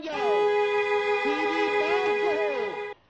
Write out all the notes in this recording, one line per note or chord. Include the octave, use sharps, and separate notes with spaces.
G#4 B4